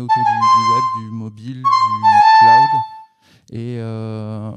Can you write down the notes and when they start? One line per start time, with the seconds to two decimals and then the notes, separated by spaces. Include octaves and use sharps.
0.09 A5
0.25 G#5
0.41 C6
1.65 C#6
1.71 C6
2.03 A5
2.12 G#5
2.21 A5